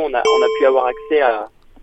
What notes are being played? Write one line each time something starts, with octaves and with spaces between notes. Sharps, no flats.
A4 C6